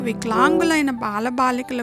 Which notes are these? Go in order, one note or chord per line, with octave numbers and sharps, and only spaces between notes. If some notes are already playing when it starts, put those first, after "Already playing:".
Already playing: E3 G3 B3
F#3